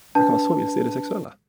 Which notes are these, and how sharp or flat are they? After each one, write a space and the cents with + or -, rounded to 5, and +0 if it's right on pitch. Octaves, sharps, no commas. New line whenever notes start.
D4 -25 B4 +0 A5 +0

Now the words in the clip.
jag kan vara så vilse i det sexuella.